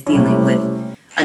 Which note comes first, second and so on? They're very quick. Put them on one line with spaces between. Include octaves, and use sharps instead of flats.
C#4 E4 G3 C3 A3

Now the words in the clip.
dealing with a